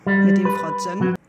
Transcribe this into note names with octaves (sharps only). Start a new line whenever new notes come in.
G3
B4
F#3